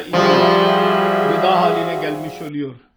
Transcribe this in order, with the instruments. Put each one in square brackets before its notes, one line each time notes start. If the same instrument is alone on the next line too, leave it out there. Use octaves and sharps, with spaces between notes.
[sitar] F3 [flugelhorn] G3 [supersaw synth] F#4 G#4 E5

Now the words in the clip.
için gıda haline gelmiş oluyor.